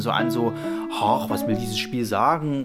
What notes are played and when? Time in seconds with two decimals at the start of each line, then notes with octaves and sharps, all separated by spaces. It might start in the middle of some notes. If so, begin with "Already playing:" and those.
Already playing: D3
0.19 E4
0.64 G3 E4
0.75 A3
0.86 C#4
0.97 A3
1.07 A3 D4
1.30 C#4
1.40 D4
1.51 G3 F#4
1.74 A3
1.95 B3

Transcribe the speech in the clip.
so an, so, ach, was will dieses Spiel sagen?